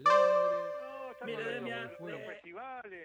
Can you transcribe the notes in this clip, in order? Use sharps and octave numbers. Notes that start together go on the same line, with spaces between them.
C5 D5